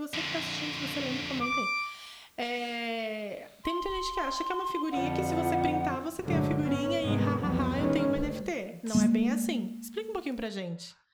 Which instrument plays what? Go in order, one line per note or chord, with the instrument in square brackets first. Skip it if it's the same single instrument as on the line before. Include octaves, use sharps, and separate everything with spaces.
[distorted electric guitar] F2 D3
[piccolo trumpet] D6
[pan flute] C6
[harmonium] F2 [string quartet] D3 F3 G3 [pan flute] F#5
[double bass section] D2 G2 A#2 D3 F#3 G#3
G#1 B3 C#4
E2 G#2 C3 D#3 G#3 B3
C2 F2 E3 F#3 B3
B2 D#3 E3 G#3 C#4
D2 G2
[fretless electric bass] G#3 A#3